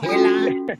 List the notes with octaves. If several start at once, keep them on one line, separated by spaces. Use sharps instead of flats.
C#4 D4 F4 F#4 A4